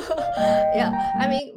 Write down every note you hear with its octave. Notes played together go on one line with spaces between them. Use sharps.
C2 D5 F5
A#2 G3 A#3 D#5 G5
C2
A#2 G3 A#3
C2 G5 A#5
A#2 G3 A#3